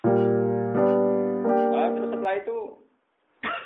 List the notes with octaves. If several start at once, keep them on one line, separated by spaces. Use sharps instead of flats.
A#2 G3 A#3
G3 B3 D4
A#3 D4 G4